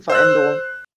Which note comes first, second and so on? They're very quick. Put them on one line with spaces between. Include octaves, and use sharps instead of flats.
C5 E6 F#6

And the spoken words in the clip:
Veränderungen.